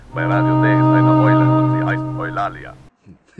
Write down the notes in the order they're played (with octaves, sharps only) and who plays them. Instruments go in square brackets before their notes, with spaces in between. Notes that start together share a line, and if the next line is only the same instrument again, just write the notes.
[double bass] C3 D#4